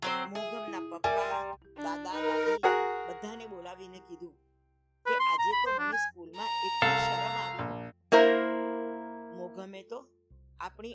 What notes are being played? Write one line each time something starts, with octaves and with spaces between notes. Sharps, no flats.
F#3 C4 C5
G#4 E5
E4
G3 A#4 D5 E5 G#5
G5 A#5 C6
D4
D#4 A#4 B4
F#4 G#4 A#4 F#5
B4
C6
A#5
B5
C5
D4
G#5
A#5
C2 A4 F5
A#1
A#3 E4 A#4 C5